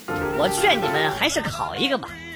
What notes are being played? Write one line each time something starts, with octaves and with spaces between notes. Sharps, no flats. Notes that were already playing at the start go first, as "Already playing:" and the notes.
F2 D3 F3 A#3 F4 A4
G4 A#4
G4 A#4
G4
F4
G4
F4 A4
G4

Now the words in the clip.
我劝你们还是考一个吧。